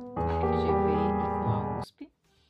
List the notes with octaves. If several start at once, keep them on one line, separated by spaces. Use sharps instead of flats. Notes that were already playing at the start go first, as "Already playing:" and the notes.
Already playing: B3
E2 G#4
A#3 G4
G3 G4
G3 G#4
G3
B2